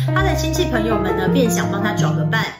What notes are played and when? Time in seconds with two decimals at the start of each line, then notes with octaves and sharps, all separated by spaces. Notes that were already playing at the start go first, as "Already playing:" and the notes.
Already playing: C3
0.08 D#4
0.20 C2
0.32 D#4
0.55 D#3 D#4
0.73 E4
0.91 G#2 G#4
1.09 A4
1.27 F3 A#4
1.45 F4
1.63 A2 D#4
1.81 F4
1.99 D#3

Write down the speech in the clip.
他的亲戚朋友们呢，便想帮他找个伴。